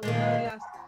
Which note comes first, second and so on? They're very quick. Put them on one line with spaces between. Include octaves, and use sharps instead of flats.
G#3 A#2 D#3